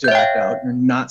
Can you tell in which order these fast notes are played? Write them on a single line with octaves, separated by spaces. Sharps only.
G6 E5 C#5 G5 F5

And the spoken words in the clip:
to act out. You're not